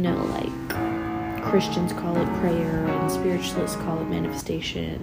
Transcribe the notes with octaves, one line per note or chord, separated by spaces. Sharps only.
C3 E3 C4
A1 A2 E3
D#3 A3 D#4 G#4
E2 C3 F#3 A3
C3 F#3 C#4 F#4 C#5
D#3 G#3 D#4
C#3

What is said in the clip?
know, like Christians call it prayer and spiritualists call it manifestation